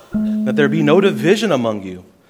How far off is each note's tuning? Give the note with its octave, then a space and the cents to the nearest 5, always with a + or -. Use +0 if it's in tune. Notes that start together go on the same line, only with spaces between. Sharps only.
A3 -45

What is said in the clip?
that there be no division among you,